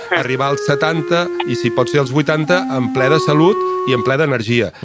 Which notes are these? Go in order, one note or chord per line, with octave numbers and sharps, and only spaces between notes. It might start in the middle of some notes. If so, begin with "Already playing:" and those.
Already playing: A#4
G#4
F4
C#4
C4
F#4
F#4